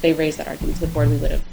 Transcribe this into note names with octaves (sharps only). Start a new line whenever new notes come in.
C#3
F3
E3
A#2
D3